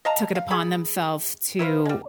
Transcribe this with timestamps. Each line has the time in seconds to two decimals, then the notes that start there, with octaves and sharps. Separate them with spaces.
0.05 D#5 F5 A5 A#5
0.35 F5
0.51 G#4 B5
1.59 E4 B4 C5 F5
1.85 G3 G#3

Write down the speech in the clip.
took it upon themselves to